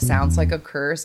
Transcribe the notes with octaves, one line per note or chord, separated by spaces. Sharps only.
B2
F#2
E2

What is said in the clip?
sounds like a curse,